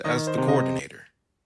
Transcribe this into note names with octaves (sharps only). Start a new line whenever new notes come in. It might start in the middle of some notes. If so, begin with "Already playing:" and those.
D#3 D#5
C5
C3
D#5